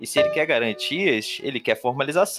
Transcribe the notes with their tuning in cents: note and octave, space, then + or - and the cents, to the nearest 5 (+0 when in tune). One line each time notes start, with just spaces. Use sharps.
D5 +35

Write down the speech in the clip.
E se ele quer garantias, ele quer formalização,